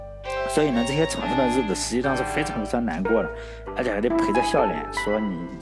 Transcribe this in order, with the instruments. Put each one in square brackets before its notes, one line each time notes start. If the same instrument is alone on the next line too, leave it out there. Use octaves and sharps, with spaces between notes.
[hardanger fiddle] G4 C5
C#5 A#5
D4 G#4
[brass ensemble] G#2 D3 [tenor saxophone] G3 [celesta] G6
[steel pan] A#4
E4
G#5
A4
B5